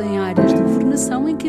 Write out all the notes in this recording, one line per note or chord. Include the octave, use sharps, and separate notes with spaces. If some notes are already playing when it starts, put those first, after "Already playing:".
Already playing: G2 E5
F#2 D#3 A3 C4 E4